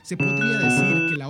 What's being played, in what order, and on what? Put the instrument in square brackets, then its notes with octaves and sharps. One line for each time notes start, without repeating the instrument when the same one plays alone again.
[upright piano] C#3 [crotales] E7
[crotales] F#6
[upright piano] B2 [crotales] E7
[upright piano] C#3
[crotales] E7
[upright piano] E3